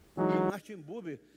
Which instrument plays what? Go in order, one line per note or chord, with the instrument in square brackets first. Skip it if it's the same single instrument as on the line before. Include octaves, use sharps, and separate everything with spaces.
[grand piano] E3 G#3 D#4 F#4 [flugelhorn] F#3